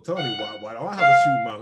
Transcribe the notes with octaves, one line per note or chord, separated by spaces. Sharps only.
F#5
F5